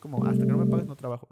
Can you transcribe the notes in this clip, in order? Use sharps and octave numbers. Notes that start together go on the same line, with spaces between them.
C3 G3 A3